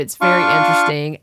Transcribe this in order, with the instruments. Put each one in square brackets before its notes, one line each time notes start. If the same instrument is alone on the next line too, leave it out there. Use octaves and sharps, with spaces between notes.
[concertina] D4 F4 F5 C#6